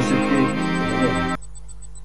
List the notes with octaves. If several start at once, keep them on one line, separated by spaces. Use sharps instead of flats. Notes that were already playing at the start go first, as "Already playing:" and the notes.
Already playing: D#3 G#3 C4 F4 C5
F3 C4 D#4 G4